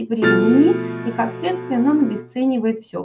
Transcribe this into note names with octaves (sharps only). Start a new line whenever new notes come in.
B2 F3 A3 F6 A6